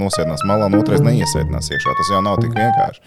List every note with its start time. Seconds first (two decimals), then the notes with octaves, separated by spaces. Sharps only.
0.13 D#5
0.41 E6
0.74 D#4
0.94 D3
1.21 A#5
1.35 D#2
1.72 A6
1.85 C#6
2.38 A#2
2.56 G5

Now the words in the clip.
nosēdinās malā, un otrais neiesēdinās iekšā. Tas jau nav tik vienkārši.